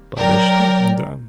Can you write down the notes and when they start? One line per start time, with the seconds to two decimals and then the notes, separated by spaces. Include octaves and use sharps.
0.20 F#3 A#4 D5 G5